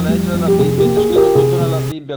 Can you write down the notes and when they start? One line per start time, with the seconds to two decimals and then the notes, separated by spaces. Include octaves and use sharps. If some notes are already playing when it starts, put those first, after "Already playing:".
Already playing: F2
0.08 G3
0.33 F2
0.48 G4
0.58 C3 G#4
0.78 G4
0.84 A#3
0.97 G#4
1.09 F4
1.16 G4 A#4
1.35 C3 G#4
1.60 C3